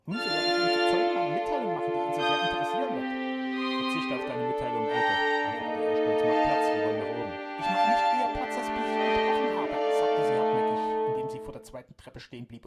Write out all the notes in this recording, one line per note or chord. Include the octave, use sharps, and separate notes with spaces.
D4 F4 A4 F6 A6
D4 F4 A4
D#6 G6
C4 G4
C6 D#6
D4 A4
G5 A#5
A#3 D#4 A4
F5 A5
D4 G4
F5 A5
A3 D4 G4
D#5 G5
A3 D#4 A4 D5 F5